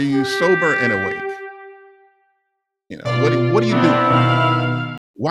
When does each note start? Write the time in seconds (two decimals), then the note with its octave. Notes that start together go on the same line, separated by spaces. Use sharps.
0.12 G4
3.05 B2 F4 D5
3.70 B3 C4 D4 E4
4.10 B2 D#3 F5